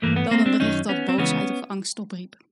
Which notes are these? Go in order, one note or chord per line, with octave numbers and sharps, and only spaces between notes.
G2 E3 A3 A#3
B3
A#3 C4
C4 D4
F#2 D#3 F#3 C#4 D#4
B3 C#4
C4
C#2 C#3 E3 G#3 B3 C#4